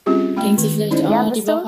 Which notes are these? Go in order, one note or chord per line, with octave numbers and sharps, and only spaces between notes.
G3 C4 C#4 F4 G4 G#4
G#3 A3 G5 B5
D#3
C#4 D#4 E4 C5 D5 D#5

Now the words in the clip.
denkt sich vielleicht, oh, ja, die Woche du?